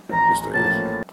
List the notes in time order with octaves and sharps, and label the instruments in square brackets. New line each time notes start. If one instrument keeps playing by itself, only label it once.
[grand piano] A1 [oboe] A#5
[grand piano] A2 F3 A#3 C#4 [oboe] A5